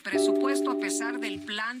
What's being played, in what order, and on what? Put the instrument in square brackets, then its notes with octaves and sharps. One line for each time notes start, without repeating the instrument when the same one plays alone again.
[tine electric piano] D4 F#4 G4 E5